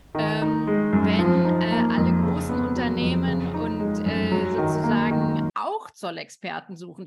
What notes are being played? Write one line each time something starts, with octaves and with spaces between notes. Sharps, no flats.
D#3
D#4
G#3
F#2
F3
D#4
A#3
F2
C#3
B3
F#3
F2
C#3
D#4
G#3
F#2
F#3
D#3
A#3
D#3